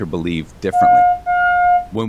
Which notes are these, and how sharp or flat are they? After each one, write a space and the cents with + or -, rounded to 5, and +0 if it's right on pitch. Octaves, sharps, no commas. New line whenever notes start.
F5 +40
F5 +35